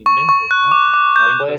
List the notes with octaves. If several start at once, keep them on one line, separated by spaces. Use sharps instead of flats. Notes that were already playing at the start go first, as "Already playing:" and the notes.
C#6
C#6
F#6
D6
D6
G6